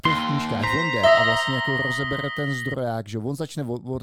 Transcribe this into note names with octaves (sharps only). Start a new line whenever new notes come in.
D#2 C6
C5 A#5 B6
E5 D#6 A#6 G7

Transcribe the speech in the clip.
těch knížkách on jde a vlastně jako rozebere ten zdroják, že on začne od, od